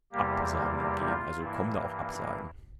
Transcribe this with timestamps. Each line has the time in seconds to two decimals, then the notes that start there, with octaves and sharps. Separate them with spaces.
0.12 E2 C3 G3 A#3 G4
0.44 G4
0.76 G4
1.08 F4
1.39 G2 E3 A#3 E4